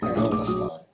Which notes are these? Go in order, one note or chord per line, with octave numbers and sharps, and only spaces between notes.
A#1 D#6
A#1 D6
A#1 D6
F#3 D#6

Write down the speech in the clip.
È un'altra no? storia.